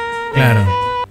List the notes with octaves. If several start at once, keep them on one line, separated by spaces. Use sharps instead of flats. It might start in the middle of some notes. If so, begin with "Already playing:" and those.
Already playing: A#4
A#4
B4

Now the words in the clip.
Claro. Eh,